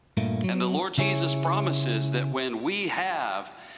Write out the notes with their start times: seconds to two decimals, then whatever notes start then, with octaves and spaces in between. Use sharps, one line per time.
0.17 G2 A#2 A3 A#3
0.44 F#3
0.98 C#3 E4 G#4 C#5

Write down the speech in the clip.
And the Lord Jesus promises that when we have